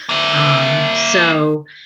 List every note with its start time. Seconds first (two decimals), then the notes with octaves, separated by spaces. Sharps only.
0.09 A#3 E5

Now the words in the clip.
Um, so